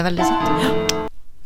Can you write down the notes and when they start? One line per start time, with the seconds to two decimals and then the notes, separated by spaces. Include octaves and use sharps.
0.18 E4 F#5 A5 C6
0.40 F2 D#3 A3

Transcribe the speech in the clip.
er veldig sant.